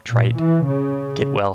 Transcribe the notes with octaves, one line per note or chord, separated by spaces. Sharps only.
A#2
E3
C#3